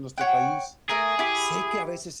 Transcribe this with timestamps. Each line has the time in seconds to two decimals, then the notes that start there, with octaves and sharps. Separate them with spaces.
0.18 C#5 F#5 G5
0.89 A3 G#4 A#4
1.19 E4 G4 B5